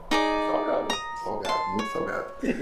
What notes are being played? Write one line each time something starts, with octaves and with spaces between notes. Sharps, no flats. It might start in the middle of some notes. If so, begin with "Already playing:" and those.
D#4 G#4 D5
A#5 D#6
A5 C6
C#5